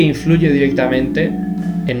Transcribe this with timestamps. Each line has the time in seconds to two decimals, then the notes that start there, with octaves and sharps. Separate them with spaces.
0.20 F#3
0.29 F3
0.43 C#4
0.58 D4
0.72 F4
0.85 D4
1.00 G#3
1.15 G#3
1.28 F#3
1.43 F3
1.62 F3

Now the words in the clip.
influye directamente en